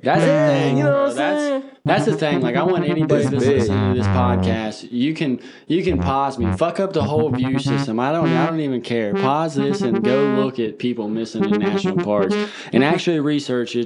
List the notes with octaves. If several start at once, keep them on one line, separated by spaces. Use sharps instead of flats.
E3
D#3
D3
C#3
D3
D3
D#3
F3
E3
F3
F#3
F3
F3
D#3
D3
C3
B2
A#2
G#2
G2
G#2
G2
G#2
G2
F#2
E2
F2
F#2
G#2
A#2
B2
C3
C#3
C#3
E3
G3
G#3
G3
G3
G3
G#3
G3
G#3
G3
G3
F#3
F3
G3
G#3
G3
F#3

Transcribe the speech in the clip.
That's the Hey, thing. You know bro. what I'm saying? That's that's the thing. Like I want anybody It's that's big. listening to this podcast, you can you can pause me. Fuck up the whole view system. I don't I don't even care. Pause this and go look at people missing in national parks and actually research it.